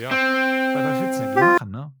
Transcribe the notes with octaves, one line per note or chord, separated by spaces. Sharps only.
C4
G4
F4